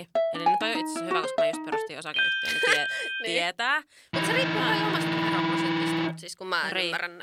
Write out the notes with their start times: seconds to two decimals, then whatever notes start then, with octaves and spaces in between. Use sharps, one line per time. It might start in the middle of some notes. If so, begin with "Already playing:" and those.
0.15 E5
0.35 D4
0.46 G#5
0.61 D#4
0.75 D#4
0.96 E4
1.11 F#4
1.23 C5
1.38 E5
1.53 D#4
1.72 A4
2.14 G6 D#7 G7
4.14 E3 D#4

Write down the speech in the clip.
Okay. Eli nyt on itse asiassa hyvä, koska mä just perustin osakeyhtiön, niin, tie, niin. tietää. Mutta mut se riippuu mä, kai omastakin veroprosentista, mutta siis kun mä en riip, ymmärrän.